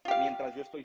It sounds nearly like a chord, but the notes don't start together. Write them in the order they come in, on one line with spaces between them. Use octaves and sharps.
F4 G4 F5